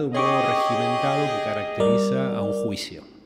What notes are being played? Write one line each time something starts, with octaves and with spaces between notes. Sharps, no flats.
G4 G#4 C#5 D#5 C#6 D6
G3 A#4 D5